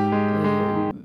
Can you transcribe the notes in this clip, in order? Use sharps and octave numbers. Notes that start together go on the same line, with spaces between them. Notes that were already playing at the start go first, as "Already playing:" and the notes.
Already playing: G#2 G4
G#3
G#3
D#3